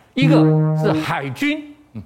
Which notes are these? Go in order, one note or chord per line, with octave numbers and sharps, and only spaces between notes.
D#3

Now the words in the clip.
一个是海军